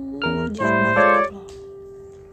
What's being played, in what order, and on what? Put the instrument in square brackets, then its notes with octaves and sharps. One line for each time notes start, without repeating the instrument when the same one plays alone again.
[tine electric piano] E2 A#4 F6
[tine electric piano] A2 G3 E4 [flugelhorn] C5
[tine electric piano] G#3 F4 A4 [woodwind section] C#5 D5